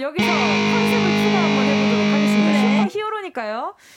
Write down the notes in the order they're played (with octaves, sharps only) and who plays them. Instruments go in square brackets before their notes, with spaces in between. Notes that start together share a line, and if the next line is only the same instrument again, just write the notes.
[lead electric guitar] G#3 A#4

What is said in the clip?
여기서 컨셉을 추가 한번 해보도록 하겠습니다. 네. 슈퍼 히어로니까요.